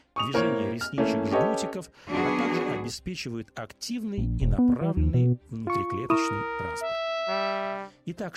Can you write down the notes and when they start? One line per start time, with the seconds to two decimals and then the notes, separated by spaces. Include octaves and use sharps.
0.16 C#6 D#6 F7
0.33 A2 A#3 A#4 C5 C#5
0.81 F6
0.98 E3 A3 A#3 C#4
1.32 C#4 G4 A4 B4 C#5 D#5
2.11 D#3 F#3 B3 D4 F#4 G#4
4.17 A#1
4.41 E1
4.58 B3
4.81 E3
4.97 D#2
5.14 B2
5.67 F4 C#6
6.10 E4 A#4 C#6 D#6 E7
6.81 E5
7.28 G3